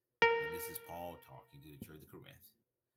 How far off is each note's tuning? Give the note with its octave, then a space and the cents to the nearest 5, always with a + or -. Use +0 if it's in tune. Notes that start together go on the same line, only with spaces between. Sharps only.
A#4 -15